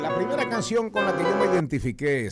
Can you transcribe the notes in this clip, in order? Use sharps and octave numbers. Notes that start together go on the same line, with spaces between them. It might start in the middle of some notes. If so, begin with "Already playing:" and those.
Already playing: A#2 F#3 B3
C#5
C#5
D5
F#2 C#3 E3 G3 C4 C5
B4
B4